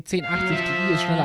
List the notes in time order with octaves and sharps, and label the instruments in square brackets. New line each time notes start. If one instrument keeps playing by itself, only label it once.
[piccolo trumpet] F5
[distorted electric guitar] F#3
[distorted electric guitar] F3 [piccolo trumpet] E5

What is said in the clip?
1080 Ti ist schneller